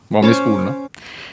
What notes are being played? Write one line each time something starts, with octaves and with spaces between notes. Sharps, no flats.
C#4 C5 C#5 D6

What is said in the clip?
Hva med i skolen, da?